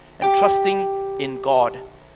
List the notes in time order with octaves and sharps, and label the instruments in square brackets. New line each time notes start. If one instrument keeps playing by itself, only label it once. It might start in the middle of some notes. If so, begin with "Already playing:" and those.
[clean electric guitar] G4 G5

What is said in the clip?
and trusting in God.